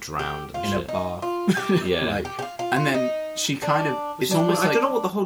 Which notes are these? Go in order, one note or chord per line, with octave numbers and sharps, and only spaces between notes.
G4
F4
D#4
F4
G4
G4
G4
F4
F4
F4
D#4
D4
D4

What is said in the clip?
drowned and in shit. a bath. Yeah. like, and then she kind of. Which it's is almost weird. like I don't know what the whole